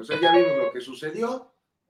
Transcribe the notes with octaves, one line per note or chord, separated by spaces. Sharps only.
B4
G#5
C#5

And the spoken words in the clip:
O sea, ya vimos lo que sucedió.